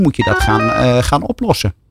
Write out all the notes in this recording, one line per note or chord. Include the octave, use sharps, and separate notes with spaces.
A#5
F#4
G5
G4
D#5